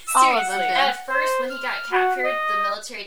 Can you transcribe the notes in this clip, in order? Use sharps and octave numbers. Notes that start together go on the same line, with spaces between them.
E6
F#5
F#5
C5
F6
F#4
D#5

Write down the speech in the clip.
All of them Seriously. at first, when he got captured, the military